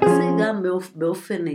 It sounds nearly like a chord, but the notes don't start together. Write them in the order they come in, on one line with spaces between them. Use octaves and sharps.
G#4 F3 C#4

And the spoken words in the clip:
הזה גם באופן